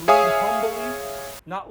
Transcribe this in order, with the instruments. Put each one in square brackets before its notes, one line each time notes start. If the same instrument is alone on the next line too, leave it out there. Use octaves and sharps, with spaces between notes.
[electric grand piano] G#4 C#5 E5 F5 G#5 D#6